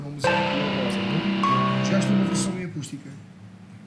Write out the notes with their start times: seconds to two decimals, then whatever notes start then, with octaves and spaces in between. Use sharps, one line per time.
0.24 E3 G3 C5 A5
1.44 C3 C#6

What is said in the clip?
uma música que eu adoro. Sim. Jogaste uma versão em acústica.